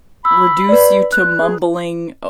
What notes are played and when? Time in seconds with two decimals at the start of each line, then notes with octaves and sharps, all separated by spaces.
0.25 B5 E6
0.69 B4 D5
1.12 F#6
1.40 G#4